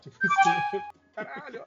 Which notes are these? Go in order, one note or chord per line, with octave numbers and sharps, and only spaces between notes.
G6
D6
G5
G#5